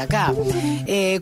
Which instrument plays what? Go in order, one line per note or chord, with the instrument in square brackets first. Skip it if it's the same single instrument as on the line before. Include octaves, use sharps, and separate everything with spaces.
[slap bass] D3
[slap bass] C3 [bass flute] G4
[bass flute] A4
[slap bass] C3
[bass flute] G4
[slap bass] C3 [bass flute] F4
[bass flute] D4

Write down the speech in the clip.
acá. Eh,